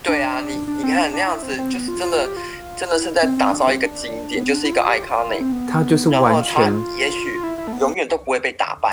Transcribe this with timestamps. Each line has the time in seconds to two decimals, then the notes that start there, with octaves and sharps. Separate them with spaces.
0.08 D4
0.67 D4
0.84 C4
0.98 D4
1.13 D4
1.28 E4
1.43 C4
1.59 C4
1.74 B3
1.88 F4
2.04 F4
2.14 F4
2.26 G4
2.36 F4
2.93 E4
3.23 C4
3.37 C4
3.51 D4
3.62 C4
3.83 D4
4.37 B3
4.46 C4
4.54 D4
4.65 E4
4.73 F4
4.88 G4
5.03 F4
5.18 F4
5.30 E4
5.41 C4
5.52 B3
6.08 E4
6.30 F4
7.35 F4
7.43 E4
7.58 E4
7.67 A3
7.73 B3